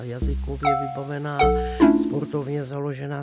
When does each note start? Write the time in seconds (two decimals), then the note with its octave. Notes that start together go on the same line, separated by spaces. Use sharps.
0.22 C2
0.63 F5 F#5 E6
1.39 B1 A4 F#5
1.80 A3 C#4 D4 E4 F4